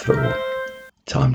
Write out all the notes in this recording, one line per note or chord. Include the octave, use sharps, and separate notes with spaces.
G4
A#4
E5
C5